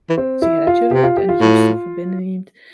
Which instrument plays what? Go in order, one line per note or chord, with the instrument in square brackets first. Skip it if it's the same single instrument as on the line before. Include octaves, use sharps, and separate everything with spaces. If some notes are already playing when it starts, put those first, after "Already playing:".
[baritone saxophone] E3
[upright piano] C4
E4
F4
[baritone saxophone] C3 [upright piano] G4
[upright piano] F4
G4
F4
[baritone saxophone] A2